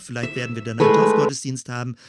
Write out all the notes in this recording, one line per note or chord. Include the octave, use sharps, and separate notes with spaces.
E5
G#3 A3 B4